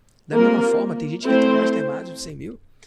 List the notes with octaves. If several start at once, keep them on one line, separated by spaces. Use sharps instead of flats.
G3 A#3 C4 F4 A#4
A3 C4 E4 C5